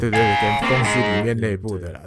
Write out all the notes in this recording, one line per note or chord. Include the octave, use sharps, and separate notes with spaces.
F5 G#5
A#3 C4
G#2 G#3